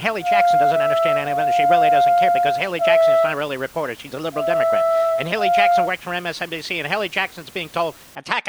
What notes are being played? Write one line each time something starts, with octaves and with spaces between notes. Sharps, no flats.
F5
E5
F5
E5
E5
F5